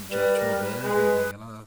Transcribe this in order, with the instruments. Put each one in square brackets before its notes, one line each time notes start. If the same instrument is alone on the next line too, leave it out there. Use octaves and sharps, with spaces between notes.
[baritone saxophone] G3 [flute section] B4
[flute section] A#4
B4
[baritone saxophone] G#3 [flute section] B4